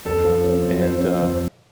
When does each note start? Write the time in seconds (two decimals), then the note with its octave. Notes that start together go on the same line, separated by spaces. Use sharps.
0.05 F2 A4
0.24 F3
0.44 C4
0.62 F2
0.81 F3 C5
1.00 C4
1.19 F2 C5